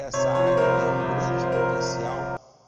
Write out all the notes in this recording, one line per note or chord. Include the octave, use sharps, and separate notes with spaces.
C3 C#5
F3 C#5
C5
C2 A#4
C3
C2
F3
C2 C5
A#4